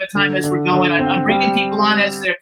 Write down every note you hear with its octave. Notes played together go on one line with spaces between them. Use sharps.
D3
D3
D3
C4
G3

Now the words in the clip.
a time as we're going. I'm, I'm bringing people on as they're